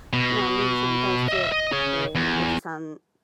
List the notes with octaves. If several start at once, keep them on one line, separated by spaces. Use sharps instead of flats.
B2
D#5 E5
D#5
G#4 C#5
E2